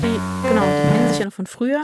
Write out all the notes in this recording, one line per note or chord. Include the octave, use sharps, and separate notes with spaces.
F#2
C4
D3
F3 G#3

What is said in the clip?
die, genau, die Hm. kennen sich ja noch von früher.